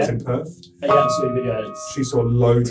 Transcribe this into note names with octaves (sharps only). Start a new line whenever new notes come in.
D#5 C#6 D#6